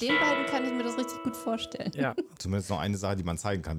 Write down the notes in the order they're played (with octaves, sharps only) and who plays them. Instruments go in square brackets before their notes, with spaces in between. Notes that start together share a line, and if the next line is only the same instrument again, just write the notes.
[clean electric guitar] E4 A#4 B4 C#5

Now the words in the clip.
bei den beiden kann ich mir das richtig gut vorstellen. Ja. Zumindest noch eine Sache, die man zeigen kann.